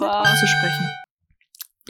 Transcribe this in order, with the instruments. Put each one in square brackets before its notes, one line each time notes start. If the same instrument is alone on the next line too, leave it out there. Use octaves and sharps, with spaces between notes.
[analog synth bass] D3 [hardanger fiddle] F#5 G5 [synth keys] G6